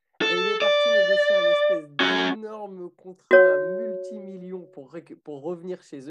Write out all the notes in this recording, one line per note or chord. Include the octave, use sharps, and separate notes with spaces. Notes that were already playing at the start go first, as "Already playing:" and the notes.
A4
D5
C#4 F#4
F#4 C#5